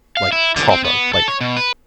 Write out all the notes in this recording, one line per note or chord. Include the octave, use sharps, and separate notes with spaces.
F5
E4
D3
C4
B3
A4
C#5
B2
B4